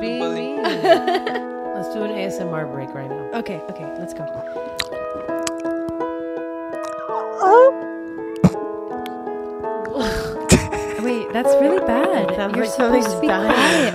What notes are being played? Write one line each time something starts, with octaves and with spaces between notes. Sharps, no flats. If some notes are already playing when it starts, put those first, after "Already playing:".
Already playing: E4
G#4
A4
B3
B3
E4
B4
D#5
D#4
G#4
D#5
E4
E4
B4
D#5
E4
E4
B4
B4
D#5
A3
E4
E4
A4
G#3
B3
G#4
A3
A3
D#4
G#4
B4
C#4
E4
B4
E5
A3
E4
E5